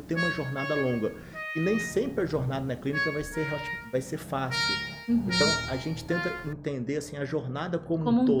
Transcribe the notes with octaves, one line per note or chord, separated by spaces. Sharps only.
C#5
C#5
D#5
C#5
A#4
A#4
A#4
F4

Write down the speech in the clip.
tem uma jornada longa. E nem sempre a jornada na clínica vai ser, vai ser fácil. Uhum. Então a gente tenta entender assim, a jornada como, Como um um todo.